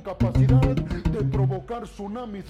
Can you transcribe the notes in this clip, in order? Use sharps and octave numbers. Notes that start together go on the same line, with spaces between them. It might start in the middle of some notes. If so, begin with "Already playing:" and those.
A#2
C3
C3
C#3
D#3
F3
D#3
C#3
C3